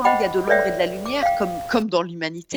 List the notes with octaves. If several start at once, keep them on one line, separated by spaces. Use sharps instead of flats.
C5 D#5 F#5 G5 B5 D6
A4 B4 C#5 D5 E5 G5
D6
F5 G5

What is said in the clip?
Hein, il y a de l'ombre et de la lumière, comme comme dans l'humanité.